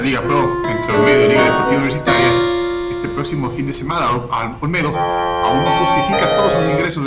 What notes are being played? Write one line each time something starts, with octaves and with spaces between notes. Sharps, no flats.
F4
E4
A3 D4 G#4
D4
C4 D#4 F#4
B4
F4 A#4 C#5 D5
F2 G5
C#4 A5
G#2 C#3 A#4 D#5
C#4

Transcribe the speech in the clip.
Liga Pro entre Olmedo y Liga Deportiva Universitaria este próximo fin de semana. Olmedo aún no justifica todos sus ingresos